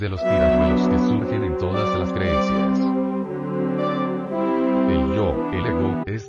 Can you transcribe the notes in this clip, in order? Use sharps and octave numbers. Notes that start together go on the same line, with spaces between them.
F#3 B3 D4 E5
F#3 C4
D5
G3 C4 D5
D3 F#3 C4
D5
G3 C4 E4
E3 B3 D4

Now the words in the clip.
de los tiranuelos que surgen en todas las creencias. El yo, el ego, es